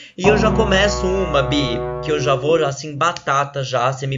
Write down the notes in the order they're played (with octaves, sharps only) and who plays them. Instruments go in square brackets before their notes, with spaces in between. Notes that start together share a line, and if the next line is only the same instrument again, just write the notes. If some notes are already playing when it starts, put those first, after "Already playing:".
[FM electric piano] B1 D3 [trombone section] B2 [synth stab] F#3 G3 A#3 [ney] F#4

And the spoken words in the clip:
E eu já começo uma, Bi, que eu já vou assim batata já, se me